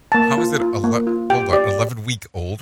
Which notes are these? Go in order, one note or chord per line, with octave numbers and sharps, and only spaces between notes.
A#3 A5
F4
F4
A#3
F4
G4 G5
G4 D5